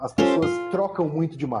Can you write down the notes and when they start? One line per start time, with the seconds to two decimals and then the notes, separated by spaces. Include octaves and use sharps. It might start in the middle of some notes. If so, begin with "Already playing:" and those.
0.18 C#4 F4 G4 A4 C5
0.42 F4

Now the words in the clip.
As pessoas trocam muito de